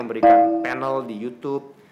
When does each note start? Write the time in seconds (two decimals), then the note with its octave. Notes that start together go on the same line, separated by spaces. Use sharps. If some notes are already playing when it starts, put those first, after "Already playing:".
0.23 E4 D5 F5